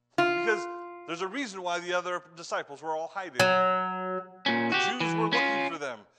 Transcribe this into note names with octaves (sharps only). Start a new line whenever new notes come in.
F4
F#3
A#2 C#4
F#4 G4
E3
C#4 F4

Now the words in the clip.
Because there's a reason why the other disciples were all hiding. The Jews were looking for them.